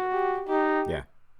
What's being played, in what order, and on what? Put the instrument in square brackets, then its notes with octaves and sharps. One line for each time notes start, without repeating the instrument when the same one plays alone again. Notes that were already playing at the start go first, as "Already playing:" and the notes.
Already playing: [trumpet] F#4
[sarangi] G4
[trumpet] D#4 [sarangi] G4